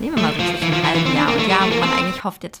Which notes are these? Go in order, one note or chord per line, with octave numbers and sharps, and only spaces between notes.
A3
F3
E3
F3
E3
E3
C4
D4
A#3
A3
G3
A3
A#3
C4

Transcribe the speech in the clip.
Nehmen wir mal so zwischen einem halben Jahr und Jahr, wo man eigentlich hofft, jetzt